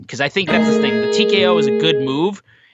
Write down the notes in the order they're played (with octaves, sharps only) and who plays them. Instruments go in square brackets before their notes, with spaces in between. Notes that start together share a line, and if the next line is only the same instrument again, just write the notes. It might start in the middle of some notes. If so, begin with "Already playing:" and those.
[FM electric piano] A3 A#4 D#5 [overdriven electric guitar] G#4